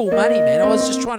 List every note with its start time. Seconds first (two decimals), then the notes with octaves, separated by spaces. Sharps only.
0.05 C#5
0.11 A#3 D#5
0.63 C4
0.81 C4